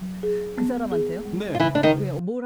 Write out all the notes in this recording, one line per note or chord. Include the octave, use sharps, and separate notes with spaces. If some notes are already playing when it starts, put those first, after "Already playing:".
Already playing: F#3
G#4
B3
G#4
G#3
F4
C#3 E3 E4
D4
D#3 D#4
C#3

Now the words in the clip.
그 사람한테요? 네. 왜, 뭘